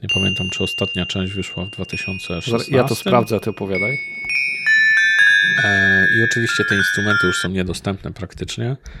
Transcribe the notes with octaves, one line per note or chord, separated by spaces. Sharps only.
F7
D#7
C#7
D#7
D7
A6
G6
G#6
G6
F#6
F6
G6
F#6
F6